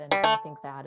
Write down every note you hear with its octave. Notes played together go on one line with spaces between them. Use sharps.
G3
A3